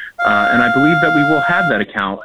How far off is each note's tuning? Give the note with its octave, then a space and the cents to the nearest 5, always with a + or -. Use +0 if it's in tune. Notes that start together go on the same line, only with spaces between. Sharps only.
F5 +0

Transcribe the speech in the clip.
uh, and I believe that we will have that account.